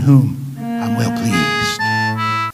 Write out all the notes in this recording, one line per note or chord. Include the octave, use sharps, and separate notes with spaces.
A#3
G#4
A2 A5
E4